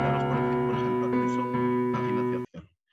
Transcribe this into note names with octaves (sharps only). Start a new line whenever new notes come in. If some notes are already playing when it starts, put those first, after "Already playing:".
Already playing: C#2 B2
B2
B2
B3
B2
B2